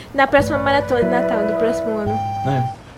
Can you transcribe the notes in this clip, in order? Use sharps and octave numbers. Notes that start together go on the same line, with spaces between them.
A1 G2 A3 B4 D5
F#3 E4
G#2 G5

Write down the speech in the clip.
Na próxima maratona de Natal do próximo ano. É.